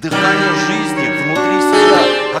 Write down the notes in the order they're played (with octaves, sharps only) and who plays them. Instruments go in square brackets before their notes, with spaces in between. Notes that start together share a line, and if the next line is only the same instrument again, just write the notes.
[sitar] D#3 F#3 G3 [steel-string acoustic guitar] D4 D#4 G5
[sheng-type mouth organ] C#5
[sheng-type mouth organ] D4 [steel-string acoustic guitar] F#4
[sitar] A3 D#4 G#4
[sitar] C4 [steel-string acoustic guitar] G4 A4 D5